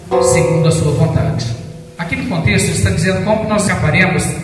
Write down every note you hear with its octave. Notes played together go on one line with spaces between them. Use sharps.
B2 F3 F#3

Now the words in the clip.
segundo a sua vontade. Aqui no contexto está dizendo como nós separemos